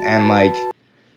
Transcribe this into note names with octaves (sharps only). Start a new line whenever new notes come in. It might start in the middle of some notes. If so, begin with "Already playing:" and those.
Already playing: F#4 A5
B4